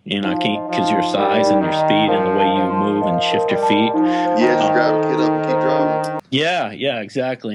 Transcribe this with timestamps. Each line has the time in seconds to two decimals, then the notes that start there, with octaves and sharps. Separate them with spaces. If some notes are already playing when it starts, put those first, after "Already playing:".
0.23 F3 D#4
0.54 D#5
0.68 F3
0.84 D#4
1.15 G3 A#4
1.46 D#4
1.61 D#3
1.77 D#5
2.08 F3 A#4
2.39 A5
2.54 F3
2.70 C6
3.01 F3 D#5
3.32 A#4
3.48 G3
3.63 A5
3.94 F3 D#4
4.25 C5
4.40 D#3
4.56 G5
4.86 A4
5.18 D#4
5.48 C5
5.79 D4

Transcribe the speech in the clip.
You know, because your size and your speed and the way you move and shift your feet. Yeah, just Uh, grab a kid up and keep driving. Yeah, yeah, exactly.